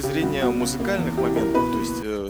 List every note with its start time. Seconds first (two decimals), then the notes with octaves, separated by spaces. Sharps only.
0.03 C#3 G4
0.22 G3 F#4
0.42 B3 F#4
0.60 C#3
0.80 A#3
0.97 E2
1.17 E3 G4
1.36 E3 A#4
1.54 B2 B4
1.73 A#3